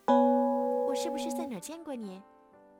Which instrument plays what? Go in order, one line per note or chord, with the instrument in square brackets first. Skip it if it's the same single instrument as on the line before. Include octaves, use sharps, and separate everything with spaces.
[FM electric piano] B3 B4 [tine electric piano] C#5 G#5